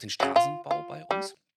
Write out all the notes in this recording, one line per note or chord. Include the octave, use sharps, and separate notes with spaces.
C#3 F#3
F4
F4
G3